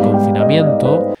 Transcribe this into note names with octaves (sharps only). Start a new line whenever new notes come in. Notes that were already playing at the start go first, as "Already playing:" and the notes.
Already playing: G#2 G3 B3 D#4 F5
G5
D#5
D#5
D5
B4
C5